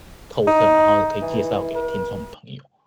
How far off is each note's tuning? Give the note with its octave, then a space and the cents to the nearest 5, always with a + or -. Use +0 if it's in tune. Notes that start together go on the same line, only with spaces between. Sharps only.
D#4 +10
E3 -10
A#4 +45